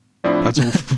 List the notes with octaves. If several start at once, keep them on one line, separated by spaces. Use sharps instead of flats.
A2 F3 C4 D4 E4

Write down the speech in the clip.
also